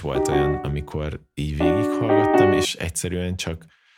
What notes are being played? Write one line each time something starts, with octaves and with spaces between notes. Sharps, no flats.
D#4 G4
D4 F#4
D4 F#4
D#4 G4
D4 F#4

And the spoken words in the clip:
volt olyan, amikor így végighallgattam, és egyszerűen csak